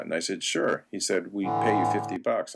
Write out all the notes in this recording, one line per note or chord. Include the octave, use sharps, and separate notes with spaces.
A2 D3 E3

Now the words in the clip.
And I said, Sure. He said, We pay you 50 bucks.